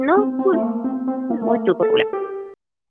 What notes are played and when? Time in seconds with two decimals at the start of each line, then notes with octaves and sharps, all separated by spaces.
0.17 C4
0.39 C4
0.53 A3
0.62 A#3
0.84 C4
1.07 C4
1.30 A#3
1.42 A3
1.52 A#3
1.82 A4
2.13 G4